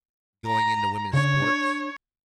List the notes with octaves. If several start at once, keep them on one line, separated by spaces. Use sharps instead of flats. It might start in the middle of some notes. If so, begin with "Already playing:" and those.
A#5
C#3 D4 C#5
D4